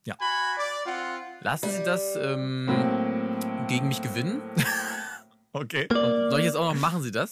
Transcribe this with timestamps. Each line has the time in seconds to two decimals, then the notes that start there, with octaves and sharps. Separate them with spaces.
0.21 F#4 G#5 B5
0.58 D5
0.86 C4 F4 F#5
1.63 G3
2.67 A2 F#3 A#3 C4
5.91 A#3 D5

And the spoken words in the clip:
Ja. Lassen Sie das ähm, gegen mich gewinnen? Okay. Und soll ich jetzt auch noch machen Sie das?